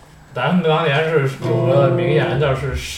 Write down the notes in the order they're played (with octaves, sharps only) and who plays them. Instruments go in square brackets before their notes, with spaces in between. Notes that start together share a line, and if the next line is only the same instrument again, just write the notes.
[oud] B2 D#3 E4 [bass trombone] F3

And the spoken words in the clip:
咱们当年是有个名言，叫是